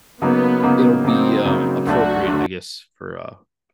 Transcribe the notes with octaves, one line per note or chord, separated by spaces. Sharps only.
C#3 F#3 A#3 B3 D#4
C#3 F#3 A#3 D#4
C#3 F#3 A#3 C4 D#4
C#3 F#3 A#3 D#4
D2 D3 F#3 A3 D4 F#4
D3 F#3 A3 D4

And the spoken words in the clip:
it'll be um appropriate, I guess, for uh,